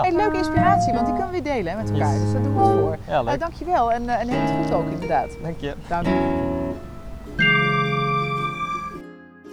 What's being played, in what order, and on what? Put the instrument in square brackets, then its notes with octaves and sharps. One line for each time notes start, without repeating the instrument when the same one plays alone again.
[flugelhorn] D#4
[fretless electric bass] A2 F3 F#3 [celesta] F5
[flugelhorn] G#3 [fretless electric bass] B3
[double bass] G#2
[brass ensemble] A2 G4 G5
[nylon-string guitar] D#3 A3 C#4 E4
A#4
E2 F#3 C#4 E4
[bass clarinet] C#3 [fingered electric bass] E3 F#3 G#3 [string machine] D6 [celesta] G6 C7 F7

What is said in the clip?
Hey, leuke inspiratie, want die kunnen we weer delen hè, met elkaar. Yes. Dus daar doen we het voor. Ja, leuk. Eh, dankjewel en, eh, en heb het goed ook inderdaad. Dank je. Dank.